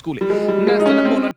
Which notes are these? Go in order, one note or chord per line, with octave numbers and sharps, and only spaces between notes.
G3
G#3
G3
G#3
D#4
C#4
C4